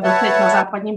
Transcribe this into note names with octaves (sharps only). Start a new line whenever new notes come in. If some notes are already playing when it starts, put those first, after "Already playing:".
B4 C#5 E5 F#5 A5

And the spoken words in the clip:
do teď na západním